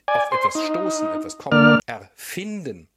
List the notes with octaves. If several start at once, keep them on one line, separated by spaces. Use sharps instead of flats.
D5 G#5
C5 C6
D#4
D3 A#3 D5 F6